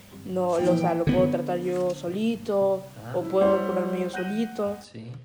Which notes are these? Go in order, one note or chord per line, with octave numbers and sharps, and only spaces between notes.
A#2 E3 F3 G5
D3 B3
E4
G3 E4 C5 C#5 F#5
F#5 F#6 G6 A#6 D#7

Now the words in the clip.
no, lo, o sea, lo puedo tratar yo solito, Ah. o puedo curarme yo solito, Sí.